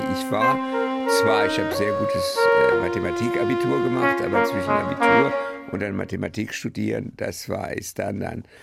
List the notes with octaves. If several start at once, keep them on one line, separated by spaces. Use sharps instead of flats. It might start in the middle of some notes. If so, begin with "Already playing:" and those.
Already playing: C4
C4 C5
A#4
C#4 A#4
D#4
C#5
A#4 C#5
F4
C#4
A#3 C#4
G#3
A#3 C#4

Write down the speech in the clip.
Ich war zwar, ich habe sehr gutes äh, Mathematikabitur gemacht, aber zwischen Abitur und dann Mathematik studieren, das war ist dann, dann